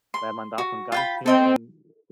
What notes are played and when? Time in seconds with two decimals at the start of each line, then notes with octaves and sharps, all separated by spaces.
0.14 C6
0.58 F#4
0.92 F4 G5 B5
1.26 C4 A4 D#5 G5